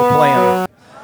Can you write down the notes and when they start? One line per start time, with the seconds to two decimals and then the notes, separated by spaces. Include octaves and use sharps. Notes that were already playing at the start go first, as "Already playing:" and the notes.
Already playing: B3
0.36 F#3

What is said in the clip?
a plan."